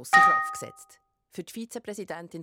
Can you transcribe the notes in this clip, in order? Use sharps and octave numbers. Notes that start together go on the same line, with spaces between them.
G5 D#6 A#6